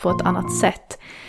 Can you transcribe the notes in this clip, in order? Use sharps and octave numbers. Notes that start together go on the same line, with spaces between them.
A#2 F3 C6
C#6
A#2 F3 C6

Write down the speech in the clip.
på ett annat sätt.